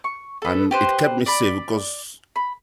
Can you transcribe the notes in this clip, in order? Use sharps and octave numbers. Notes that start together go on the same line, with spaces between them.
C#6
A4 B4
G4 B4 C5
D5 B5
B5